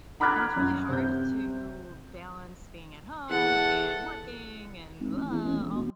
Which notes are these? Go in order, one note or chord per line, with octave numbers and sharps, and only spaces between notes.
A#5 B5 D6 F6 F#6 G#6
F#2
C3 G6
E2 A4 F#5
G#1
A1
E2
A1
E1
B2